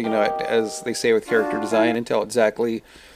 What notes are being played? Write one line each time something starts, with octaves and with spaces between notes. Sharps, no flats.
G4 A#4 D#5
D4 F4 F#4
E4 F5 G#5